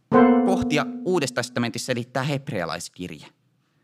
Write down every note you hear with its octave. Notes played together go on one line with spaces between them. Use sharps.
A#3 B3 A4 C5 F#5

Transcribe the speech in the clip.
kohtia Uudesta testamentissa selittää hebrealaiskirja.